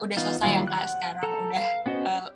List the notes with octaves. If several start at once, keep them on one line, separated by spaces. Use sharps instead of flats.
E3 B3 D#4 F4
D#3 F#3 G3 A#3 F4
F#5 F#6
A4 A5 A#5
F5
B3 C#4 F#4 C5 D#5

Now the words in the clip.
udah selesai ya kak sekarang udah uh,